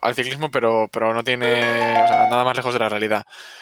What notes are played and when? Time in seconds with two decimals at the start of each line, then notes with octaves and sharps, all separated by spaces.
1.43 A#4
1.62 C#5
1.81 A5
1.95 F5
2.12 F#5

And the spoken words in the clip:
al ciclismo, pero, pero no tiene o sea, nada más lejos de la realidad.